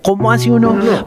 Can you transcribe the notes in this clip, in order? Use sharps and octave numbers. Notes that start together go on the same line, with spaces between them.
B2
G3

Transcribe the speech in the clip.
¿Cómo hace uno No.